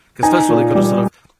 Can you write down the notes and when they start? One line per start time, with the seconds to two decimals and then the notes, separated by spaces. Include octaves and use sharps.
0.23 D#4 G#5
0.49 A#2
0.75 G3